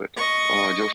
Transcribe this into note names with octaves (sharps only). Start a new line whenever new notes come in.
D#5 C#6